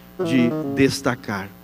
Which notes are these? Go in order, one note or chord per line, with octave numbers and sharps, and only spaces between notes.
F#3
E3
E3
D#3
C#3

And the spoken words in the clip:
de destacar.